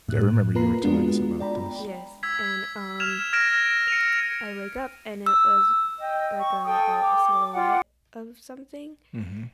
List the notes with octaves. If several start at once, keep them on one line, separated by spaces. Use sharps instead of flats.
A2 F#6
A#3 F4 B4 A#5 B5 C7
G#3 B3 D4 F4 F#4
D5 G5 A#5 B5
E6 G#6 B6
F6 G#6 E7 F7
F6 G#6 A#6 D7 E7
C#7 D#7 F7
E6
D#5 G5
C#6
A4 G5 D#6
D6
F4 F#5 G5